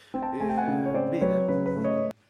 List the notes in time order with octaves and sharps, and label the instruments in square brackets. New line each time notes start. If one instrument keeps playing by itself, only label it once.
[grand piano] C4
G5 A5
A3 G#5
G5
F#5 G#5
C#3
C#5
C4 C5 D5
F#3 B4 C#5
C#3 B4
B4
A3
C#5 D#5